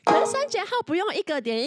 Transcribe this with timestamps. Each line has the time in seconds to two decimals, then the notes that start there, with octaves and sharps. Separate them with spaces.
0.07 A#3 G#4